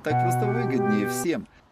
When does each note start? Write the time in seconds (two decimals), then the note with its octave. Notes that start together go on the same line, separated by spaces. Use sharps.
0.10 B2 F#5
0.44 G4
0.75 G4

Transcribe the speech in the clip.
Так просто выгоднее всем.